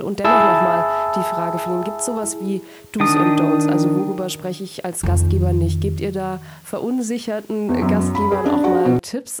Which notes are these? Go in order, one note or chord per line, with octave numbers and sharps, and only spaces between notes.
E4 G#4 A5 E6
D#3 D4 D#6
F2 D#3
E2
F#2
B5
G#4
D4
F#4
B2